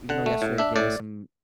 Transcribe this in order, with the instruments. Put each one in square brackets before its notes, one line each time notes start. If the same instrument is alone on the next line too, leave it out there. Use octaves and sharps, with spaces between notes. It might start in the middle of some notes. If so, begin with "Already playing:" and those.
[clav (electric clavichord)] D3 F#5
A3
A2
D4 E5
A2 D5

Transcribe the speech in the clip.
Even though yesterday gave us some